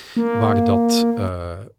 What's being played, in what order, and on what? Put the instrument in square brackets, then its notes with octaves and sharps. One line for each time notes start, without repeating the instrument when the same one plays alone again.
[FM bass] A#3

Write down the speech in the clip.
waar dat, uh,